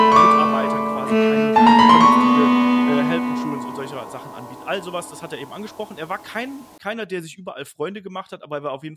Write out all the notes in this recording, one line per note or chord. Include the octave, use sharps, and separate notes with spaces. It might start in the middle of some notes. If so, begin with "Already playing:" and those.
Already playing: A3 B5 C6
C#6
D6
A3
A#3 A5
A#5
B5
C6
B3 C#6